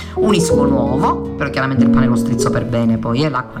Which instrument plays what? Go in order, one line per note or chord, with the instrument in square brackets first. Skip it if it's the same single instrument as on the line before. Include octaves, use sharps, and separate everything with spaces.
[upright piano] F#4
G#4
A#4
D#2 C#3 G#3 B4
C#5
A#4
A#2 A#3 C#4
G#4